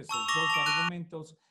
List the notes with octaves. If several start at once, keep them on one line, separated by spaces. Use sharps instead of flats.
A5 C#6 E6 F7
C#6 D6 E6 A#6 F7 G7
A5 D7
A5 C#6 F#6 D#7